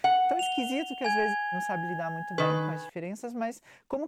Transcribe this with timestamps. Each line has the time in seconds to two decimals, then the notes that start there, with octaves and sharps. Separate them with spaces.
0.04 F#5
0.39 F7 G7
1.04 G#5 G#6
2.38 D#3 B4